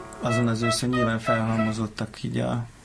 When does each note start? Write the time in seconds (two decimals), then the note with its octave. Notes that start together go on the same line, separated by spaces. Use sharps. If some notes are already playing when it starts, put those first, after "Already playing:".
Already playing: A2 F#3
0.29 E5
0.61 E5
0.94 D#5
1.26 E5
1.58 E5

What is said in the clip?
azon az őszön nyilván felhalmozottak így a